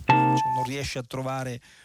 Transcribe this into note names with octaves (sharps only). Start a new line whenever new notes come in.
C3 F3 A#3 D#4 A5